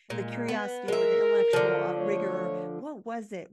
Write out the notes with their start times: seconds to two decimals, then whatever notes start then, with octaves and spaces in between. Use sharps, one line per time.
0.10 A#2 G#3
0.48 B3
0.88 G#3 A#4 E5
1.53 D3 F3
1.97 A3 C#5